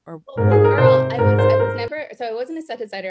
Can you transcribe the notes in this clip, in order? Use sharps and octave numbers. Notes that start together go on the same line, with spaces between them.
G#2 A#4
G#4
A#4
C3 C5
G#2 A#4
C5
A#4